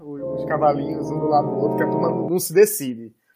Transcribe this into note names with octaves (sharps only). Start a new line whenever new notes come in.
D#2 C#3 E3 A3 C5
D#4
C3 F#3 A3
D#4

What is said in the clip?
o- Os cavalinhos um do lado do outro, que a turma não, não se decide.